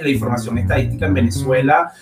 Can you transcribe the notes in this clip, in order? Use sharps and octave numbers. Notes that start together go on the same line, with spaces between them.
A2
F#2
A#1
F#2
C#3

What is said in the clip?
la información estadística en Venezuela